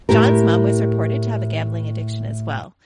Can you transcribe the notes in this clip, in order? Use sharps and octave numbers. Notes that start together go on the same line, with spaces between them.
A2 E4 G4 A#4